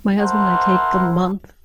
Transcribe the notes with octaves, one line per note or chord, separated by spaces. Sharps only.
E4 A#4 C5 F#5 A5